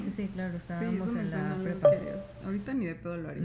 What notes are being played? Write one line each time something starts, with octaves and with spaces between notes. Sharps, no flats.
D5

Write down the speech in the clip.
Sí, sí, sí, claro, estábamos en la prepa. Ahorita ni de pedo lo harías.